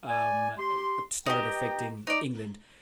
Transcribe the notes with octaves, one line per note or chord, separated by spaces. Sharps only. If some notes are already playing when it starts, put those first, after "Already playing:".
D5 G#5
G4 C6
D#4 G4 B4 D#5 G5
D#4 D5